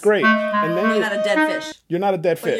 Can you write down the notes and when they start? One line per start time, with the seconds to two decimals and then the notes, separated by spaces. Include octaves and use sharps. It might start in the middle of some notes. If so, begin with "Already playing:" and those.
0.23 A3 D#5
0.53 G#3
0.68 D#5
0.83 A3
1.14 D#5
1.36 D#4